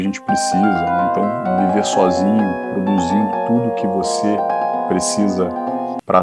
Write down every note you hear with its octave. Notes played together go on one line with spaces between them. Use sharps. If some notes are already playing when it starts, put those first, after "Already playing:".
C4
G#3 G5
E3 F#5
F5
E3 F5
B4
B2 C5
B2 E5
F#3 F#5
G5
B2 G#5
G5
C#3 G#5
B3
B3 G#5
F#3
F#3 A5
G#5
A#3 A5
A5
F#3 G#5
A#3
F3
G#3
F3
G5
G#3 G#5
G#5
B3
G#3
B3
F3
G5
C3 G#5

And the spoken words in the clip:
gente precisa, né? Então, viver sozinho, produzindo tudo que você precisa para